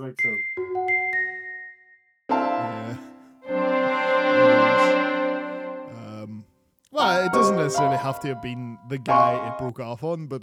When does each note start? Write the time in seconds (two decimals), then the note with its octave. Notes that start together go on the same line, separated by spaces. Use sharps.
0.19 C7
0.57 F#4
0.75 F#5
0.88 C7
1.13 A#6
2.29 C4 D4 E4 F5 A5
3.48 F#3 C4 D4 C5
7.00 F#5 A#5 F6
7.33 G4 C5 D#5 C#6
7.74 F5 B5
9.08 D#5 F5 G#5 C6 C#6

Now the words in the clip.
Like so, yeah. Who knows? Um, well, it doesn't necessarily have to have been the guy it broke off on, but